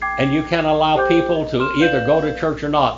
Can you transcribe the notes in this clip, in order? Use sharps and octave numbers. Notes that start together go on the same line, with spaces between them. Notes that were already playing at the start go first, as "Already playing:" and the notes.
G5 D6 G#6 C7
G4 A4 C5 G5 D6 G6
D#5
C6 F6 E7
B4 D5 F5 G6 E7 F#7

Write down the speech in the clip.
and you can't allow people to either go to church or not.